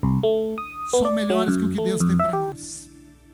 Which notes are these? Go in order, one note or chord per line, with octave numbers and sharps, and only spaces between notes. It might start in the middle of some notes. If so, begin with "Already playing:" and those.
C2
A3
D#6
B3
D5
F#3
F#2
A3
F2
E5
G4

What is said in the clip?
são melhores que o que Deus tem para nós.